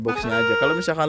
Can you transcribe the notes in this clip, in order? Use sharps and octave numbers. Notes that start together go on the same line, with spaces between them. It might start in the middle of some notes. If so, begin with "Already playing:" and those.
B3
G#4
A3
A#4